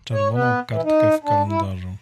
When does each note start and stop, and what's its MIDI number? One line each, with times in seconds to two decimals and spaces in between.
0.13 0.28 73
0.32 0.60 59
0.71 0.81 52
0.84 1.15 63
1.24 1.42 62
1.48 1.60 64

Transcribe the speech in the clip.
Czerwoną kartkę w kalendarzu.